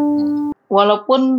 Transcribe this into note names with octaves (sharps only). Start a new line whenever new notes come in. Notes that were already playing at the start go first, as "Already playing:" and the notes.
Already playing: D4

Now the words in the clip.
Hmm. Walaupun